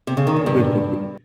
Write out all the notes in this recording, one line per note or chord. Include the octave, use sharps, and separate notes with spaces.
C3
C#3
D#3
E2
G2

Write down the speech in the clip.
questo qui.